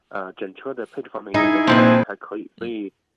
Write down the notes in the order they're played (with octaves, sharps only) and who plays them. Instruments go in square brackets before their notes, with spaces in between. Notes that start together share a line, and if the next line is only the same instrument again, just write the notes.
[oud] D#4 [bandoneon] E4 G#4 G#5
[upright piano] A#2 [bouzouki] F3 C4 B4